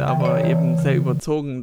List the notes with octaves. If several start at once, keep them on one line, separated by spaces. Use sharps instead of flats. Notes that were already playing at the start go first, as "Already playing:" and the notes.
Already playing: C#3
E3 G5
D5
C#5
E3
C#3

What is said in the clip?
aber eben sehr überzogen